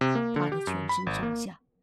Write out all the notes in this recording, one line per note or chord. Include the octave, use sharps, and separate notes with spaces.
C3
A#3
D3
G4
F#2
B5
G#1
A#3